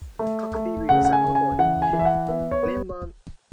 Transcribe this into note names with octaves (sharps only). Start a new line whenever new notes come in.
A3
A3
C#3 F#5
F#5
G#5
C#3
G#5
E3 F#5
G#5
E3
E5
F#5
B3 E5
C#5
B3